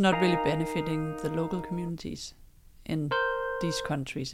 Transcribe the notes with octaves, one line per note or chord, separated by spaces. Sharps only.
D#4 A#4 F5 G#5 A#5
A#4 C5 G6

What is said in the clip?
not really benefiting the local communities in these countries